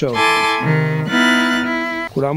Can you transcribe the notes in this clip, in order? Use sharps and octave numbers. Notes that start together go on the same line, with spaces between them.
E4 A4 G#5 A5 C6 D6
C3 D#3
B3 D#4 E4 F6 F#6 A6
E4